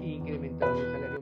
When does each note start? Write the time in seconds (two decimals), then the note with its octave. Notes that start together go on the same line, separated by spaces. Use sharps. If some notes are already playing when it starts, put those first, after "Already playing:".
Already playing: E2 D#3
0.20 E2
0.62 B2 B4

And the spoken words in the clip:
incrementaron el salario